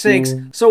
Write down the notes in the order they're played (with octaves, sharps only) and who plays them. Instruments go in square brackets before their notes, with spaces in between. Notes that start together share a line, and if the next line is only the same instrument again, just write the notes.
[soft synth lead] C3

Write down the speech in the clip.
sakes, so